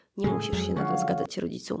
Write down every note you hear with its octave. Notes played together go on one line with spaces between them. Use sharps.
A2 C#3 G#3 G#4 A4
F2 F#3 G#3
D3 F3 C#4 F#4 F5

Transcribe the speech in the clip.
Nie musisz się na to zgadzać rodzicu.